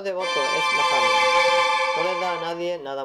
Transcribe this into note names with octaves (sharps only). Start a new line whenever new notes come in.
C5 A5 C6 D6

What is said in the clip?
devoto es Mahatma. No le da a nadie nada